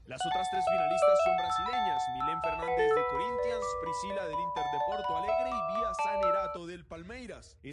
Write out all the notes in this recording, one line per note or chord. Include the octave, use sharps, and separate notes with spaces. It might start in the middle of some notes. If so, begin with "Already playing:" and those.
F#5
F#5 A5
F#5
E5
F#5
E5
D5 E6
E5
F#5
A5
E6
A5
B5
F#5 A5
F#5
E6
E5 A5
B4
F#5
A4
E6
B4
B5
D5
D6
B5
D5
B5
F#5 A5
D5
F#5
B5
E5 F#5
D6
D6
D5 A5
E6